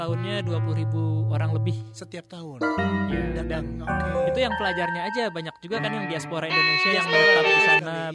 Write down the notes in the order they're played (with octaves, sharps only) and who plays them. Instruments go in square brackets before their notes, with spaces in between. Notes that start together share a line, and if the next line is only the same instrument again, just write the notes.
[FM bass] A#2
A2
[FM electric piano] D#4 A#4 D5 E5 F5 B5
F#2 G3 F5 A#6
A#1 A#2 E3
D#2 F#3 C#5 D5 F#5 G5
C5
A5 A#5 G6
[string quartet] D3
F#4
A#4 D#5
G4 A4 A5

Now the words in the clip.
tahunnya 20 ribu orang lebih. Setiap tahun Ya, datang, dan oke. itu yang pelajarnya aja banyak juga kan yang diaspora Indonesia yang Diaspora, menetap di sana, sekali, iya.